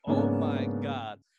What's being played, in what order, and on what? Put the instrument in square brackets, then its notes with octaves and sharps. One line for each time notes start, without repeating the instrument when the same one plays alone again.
[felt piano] G#2 C#3 A#3 B3 C#4 D4